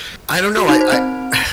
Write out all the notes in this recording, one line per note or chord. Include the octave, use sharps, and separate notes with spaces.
F#4
D#4
C5
C4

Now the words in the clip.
I don't know. I, I